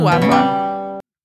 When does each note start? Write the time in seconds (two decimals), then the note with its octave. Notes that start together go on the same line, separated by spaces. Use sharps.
0.12 B2
0.22 C#3
0.31 G3